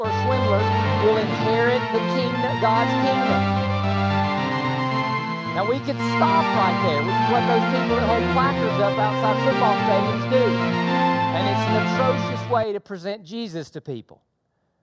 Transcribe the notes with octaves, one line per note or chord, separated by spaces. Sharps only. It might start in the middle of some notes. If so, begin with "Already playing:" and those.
G2 A4
G2 C5
A3 A4
A#4
D3 C5
A#4
A#2 E4
F4
A#2 A4
A#4
A3 A#4
F3 C5
A#2 C5
A5
A#2 A#5
C6
C4 A#5
A5
G3 G5
F5
E5
G2 F5
G2 C5
D5
G3 E5
F5
D3 A5
C6
C3 A#5
C6
C3 A#5
C6
A3 C6
E3
A#2
A#2
A#3 C6
G3 D6
A5
A#5
A#2 C6
A#2 C6
A3 A5
G5
F3 G5
G5
A#3 F5
E5
E2 D5
C5
E4
F3 F4
F4
C3 A#4
C5
E5
C3 D5
C5
C3 A#4
C5
A#3 C5
A#4
G3 G4
G4
A#2 A4
C5
A#2 D5
A#3 C5
C5
F3 E5
A#5
C4 A5
A2
A3 G5
E5
F3 F5
F5
A2 D5
A2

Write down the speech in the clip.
or swindlers will inherit the kingdom, God's kingdom. Now we could stop right there, which is what those people that hold placards up outside football stadiums do. And it's an atrocious way to present Jesus to people